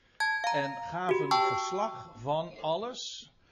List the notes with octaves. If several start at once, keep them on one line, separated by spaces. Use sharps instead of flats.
A5 G#6
F5 A#5
F#4 G4
G5 A5 C#6 E6